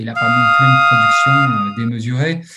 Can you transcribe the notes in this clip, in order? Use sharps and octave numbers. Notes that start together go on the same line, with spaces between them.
F5 D#6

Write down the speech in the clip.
il n'a pas non plus une production démesurée.